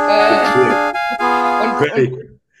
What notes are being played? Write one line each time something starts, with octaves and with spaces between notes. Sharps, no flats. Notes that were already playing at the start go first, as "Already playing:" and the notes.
Already playing: D4 G#4
G#5
D#5 F#5
D5 F5
F5 G#5
F5 G#5
B3 F4 G#4 F5 G#5
F5 G#5